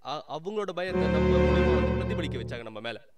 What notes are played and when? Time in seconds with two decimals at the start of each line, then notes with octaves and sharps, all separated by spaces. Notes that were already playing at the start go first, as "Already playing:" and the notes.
0.90 D2 A#2 F#3 C5